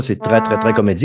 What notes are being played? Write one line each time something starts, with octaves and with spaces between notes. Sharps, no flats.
A3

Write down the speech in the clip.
C'est très, très, très comédie.